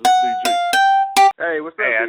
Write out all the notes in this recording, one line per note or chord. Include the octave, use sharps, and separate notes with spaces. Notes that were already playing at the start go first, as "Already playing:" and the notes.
F#5
F5
G5
G4